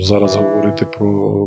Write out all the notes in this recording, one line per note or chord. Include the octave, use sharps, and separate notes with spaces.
E3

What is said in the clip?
зараз говорити про